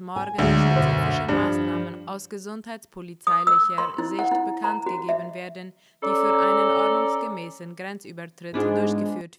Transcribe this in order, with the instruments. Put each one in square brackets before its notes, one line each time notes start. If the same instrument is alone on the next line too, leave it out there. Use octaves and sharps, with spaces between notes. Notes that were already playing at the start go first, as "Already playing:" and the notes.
[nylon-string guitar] G#5
[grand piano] D2 [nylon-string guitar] F#3 G#3 D4
[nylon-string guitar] F#2 B2 C5
[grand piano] G2 [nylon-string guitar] F3 D4
[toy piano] D#6
E6
C6
E4
F#5
E4
A#5
F#4
E5
[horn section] C#4 A4 D5 A#5
[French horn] G#2 [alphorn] G#3 [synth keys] B3 D4 F4 [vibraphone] G#4